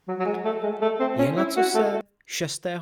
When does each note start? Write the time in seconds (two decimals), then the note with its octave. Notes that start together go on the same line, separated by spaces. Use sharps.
0.08 F#3
0.19 F#3
0.26 G#3
0.45 A3
0.63 G#3
0.81 A3
1.00 C4
1.19 C#4
1.37 E4
1.57 F#4
1.75 A3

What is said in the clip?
Je na co se 6.